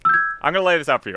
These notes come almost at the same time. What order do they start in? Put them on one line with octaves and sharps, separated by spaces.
E6 G6 G#6